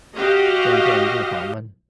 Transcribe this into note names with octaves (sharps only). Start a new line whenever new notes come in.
F#4 G4 D#5 F5